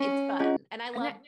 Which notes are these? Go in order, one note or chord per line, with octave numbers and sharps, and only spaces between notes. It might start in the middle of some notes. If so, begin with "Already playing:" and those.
Already playing: C#4
C#4 F4 G#4 D#5 G#5